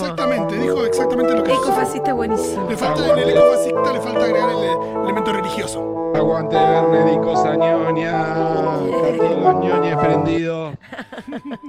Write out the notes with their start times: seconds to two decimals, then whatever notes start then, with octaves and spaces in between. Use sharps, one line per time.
0.17 E3 D5
0.37 E3
0.57 F#2
0.76 F#2
0.97 E3
1.17 E3
1.23 E5
1.36 F#2
1.50 C5
1.57 F#2
1.67 G4
1.76 D3 A4
1.96 D3
2.03 G4
2.16 E2
2.30 A4
2.36 E2
2.56 D3 B4
2.75 D3
2.83 C5
2.95 E2
3.09 D5
3.16 E2
3.36 E3 D5
3.55 E3
3.75 A2 C5
3.95 A2
4.15 E3 D5
4.33 E3 C5
4.42 B4
4.55 A2
4.68 B4
4.75 A2
4.94 E3 A4
5.05 B4
5.14 E3 A4
5.34 A2
5.54 A2
5.74 E3
5.94 E3
6.14 A2
6.34 A2
6.53 E3 G4
6.73 E3
6.93 A2
7.13 A2
7.32 E3 F#4
7.53 E3
7.60 E4
7.73 A2
7.86 B4
7.93 A2
8.12 E3 G4
8.32 E3
8.39 G4
8.52 F#2
8.65 B4
8.72 F#2
8.92 E3 C5
9.11 E3
9.18 A4
9.31 F#2
9.45 F#4
9.52 F#2
9.71 D3 A4
9.91 D3
9.98 E5
10.11 G2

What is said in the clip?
Exactamente, dijo exactamente lo que Ecofascista es buenísimo. Le falta, en el ecofascista le falta agregar el elemento religioso. Aguante Werner y cosa ñoña. Está todos los ñoñes prendidos.